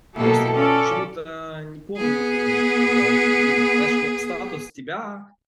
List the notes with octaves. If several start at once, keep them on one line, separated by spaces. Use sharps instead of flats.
B2 A#3 E4 G4 A4
C#4 F4 A4 D5
B3 G#4